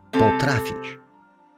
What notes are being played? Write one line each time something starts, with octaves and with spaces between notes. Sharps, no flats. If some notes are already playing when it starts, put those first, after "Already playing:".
C3 C4 A4